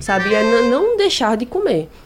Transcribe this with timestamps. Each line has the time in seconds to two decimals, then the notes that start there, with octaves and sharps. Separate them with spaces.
0.07 A4
0.19 G4
0.30 C5